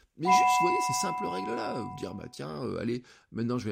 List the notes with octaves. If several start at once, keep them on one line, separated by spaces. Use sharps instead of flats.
F#5 B5 C7 E7